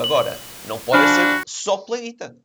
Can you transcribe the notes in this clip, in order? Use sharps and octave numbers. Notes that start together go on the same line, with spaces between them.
F#7
F3 D4 F#4 G#5 B5 F6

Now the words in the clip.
Agora, não pode ser só plaguita.